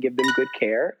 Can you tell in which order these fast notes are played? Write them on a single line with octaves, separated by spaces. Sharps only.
B5 A#6 F#6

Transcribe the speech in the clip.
give them good care